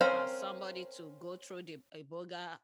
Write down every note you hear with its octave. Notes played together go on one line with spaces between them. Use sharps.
C4 C#4 A#4 C5 F5